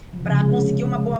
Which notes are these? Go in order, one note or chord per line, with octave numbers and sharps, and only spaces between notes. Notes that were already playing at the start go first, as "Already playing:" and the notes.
F3
C3
C#3
G#3